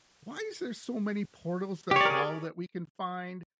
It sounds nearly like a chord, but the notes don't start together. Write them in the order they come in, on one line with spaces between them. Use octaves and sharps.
G4 C#5 D5 A#4 G#4